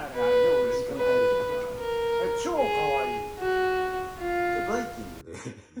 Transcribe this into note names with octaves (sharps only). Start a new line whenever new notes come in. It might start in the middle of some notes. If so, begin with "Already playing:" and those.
B4
B4
A#4
G#4
F#4
F4